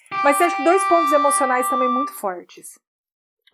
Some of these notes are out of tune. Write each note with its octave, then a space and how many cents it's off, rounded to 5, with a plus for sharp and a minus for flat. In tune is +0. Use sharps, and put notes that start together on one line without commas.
G4 +0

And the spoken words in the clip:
Mas acho que dois pontos emocionais também muito fortes.